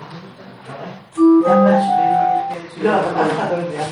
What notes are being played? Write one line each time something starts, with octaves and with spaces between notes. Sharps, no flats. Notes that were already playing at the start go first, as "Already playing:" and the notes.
E4 D6
G3 C5 G#5 D#6
G5
F#5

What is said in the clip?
זה הבעיה שלי. לא, אבל אף אחד לא יודע.